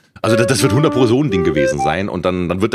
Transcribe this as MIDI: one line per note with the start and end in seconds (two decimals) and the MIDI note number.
0.25 0.45 73
0.56 1.04 62
1.29 1.54 67
1.56 1.71 72
1.79 1.90 79